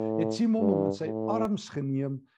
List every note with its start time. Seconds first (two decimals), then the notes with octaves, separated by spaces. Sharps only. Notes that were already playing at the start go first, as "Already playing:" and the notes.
Already playing: A2
0.60 G2
1.03 A2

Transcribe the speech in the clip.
het Simon hom in sy arms geneem